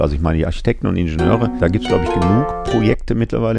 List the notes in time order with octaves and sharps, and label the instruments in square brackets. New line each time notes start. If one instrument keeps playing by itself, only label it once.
[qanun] F#3 G5 [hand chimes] B3 C4
[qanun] A#4 F#5
[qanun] F4 G#5 [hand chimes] A4 A5
[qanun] F3 A4 C5 [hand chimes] D6
[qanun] G4 D5